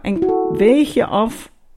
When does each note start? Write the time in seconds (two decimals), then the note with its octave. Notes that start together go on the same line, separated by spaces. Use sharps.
0.16 E4
0.22 F#4
0.29 A4